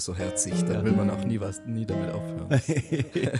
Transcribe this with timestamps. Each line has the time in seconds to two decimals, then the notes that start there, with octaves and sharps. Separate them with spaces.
0.19 D#4 C5 D5 D#5 F#5
0.51 F3 G#4 A4 D5
0.88 G2 G3 C#4 F#4
1.42 D#4
1.89 E3 E4 C5 D#5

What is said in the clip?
so herzig. Dann will man auch nie was, nie damit aufhören.